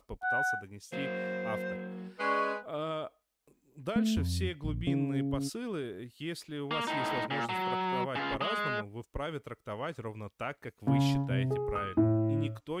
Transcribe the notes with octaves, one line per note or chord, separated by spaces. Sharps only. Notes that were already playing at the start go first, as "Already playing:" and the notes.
F#5
F#3 A#3 C5
G#3 C#4 B4 D5 C#6
A3
F2
A#1
C#3
A#3
A2 D#4
A#2
F#3
C#3 F4
G#3
C#3
C3
G#4
D#6
A2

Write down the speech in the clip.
попытался донести автор. Э, дальше все глубинные посылы, если у вас есть возможность трактовать по-разному, вы вправе трактовать ровно так, как вы считаете правильным. И никто